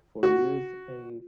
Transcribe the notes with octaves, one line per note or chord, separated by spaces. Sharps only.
F#4